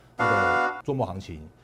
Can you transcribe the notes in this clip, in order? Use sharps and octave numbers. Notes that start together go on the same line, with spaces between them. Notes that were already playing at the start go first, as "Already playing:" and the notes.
B3 D4 F#4 F5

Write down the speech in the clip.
那个做末行情，